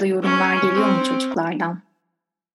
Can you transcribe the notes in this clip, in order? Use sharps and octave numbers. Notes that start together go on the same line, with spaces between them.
C#4
C4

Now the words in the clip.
da yorumlar geliyor mu çocuklardan?